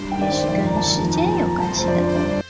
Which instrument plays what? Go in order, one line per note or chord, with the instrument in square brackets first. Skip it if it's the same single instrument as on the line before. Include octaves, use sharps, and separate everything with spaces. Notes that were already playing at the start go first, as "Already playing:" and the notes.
Already playing: [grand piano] G2
D#3 G5
D5
G2 C5
F2 D5
D#3 A#5
A5
F2
F3 A#5
A5
A#2
A5
F3 A#5
F2 A5
F2 C5
D5
D3
C5
G2 D5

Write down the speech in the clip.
也是跟时间有关系的。